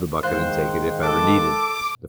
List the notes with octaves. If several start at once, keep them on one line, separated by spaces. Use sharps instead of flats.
G#2 D#3 C5 F5 C6 F#6
A4 D6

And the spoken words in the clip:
the bucket and take it if ever needed. The